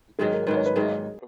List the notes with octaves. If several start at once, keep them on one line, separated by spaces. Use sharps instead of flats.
G#2 D#3 F#3 G#4
A#4
G#2 D#3 F#3 B4
C#5
B4
G#2 D#3 F#3 G#4